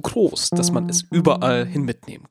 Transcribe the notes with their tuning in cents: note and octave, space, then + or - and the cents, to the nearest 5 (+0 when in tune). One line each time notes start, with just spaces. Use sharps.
F3 -5
F3 +40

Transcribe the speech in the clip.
groß, dass man es überall hin mitnehmen